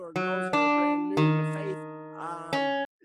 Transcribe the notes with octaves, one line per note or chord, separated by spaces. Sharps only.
F#3
D4
D#3
C#4